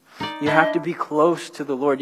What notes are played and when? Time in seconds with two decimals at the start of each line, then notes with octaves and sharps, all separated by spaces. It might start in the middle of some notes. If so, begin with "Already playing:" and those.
0.20 D#4 D5
0.46 D4 E4 D#5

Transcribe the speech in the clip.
You have to be close to the Lord.